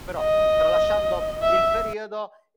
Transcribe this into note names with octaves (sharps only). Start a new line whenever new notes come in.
D#5
E5